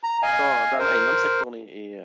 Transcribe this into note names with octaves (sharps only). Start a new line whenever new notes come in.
A#5
D#5 F5 G#5
A#4 C5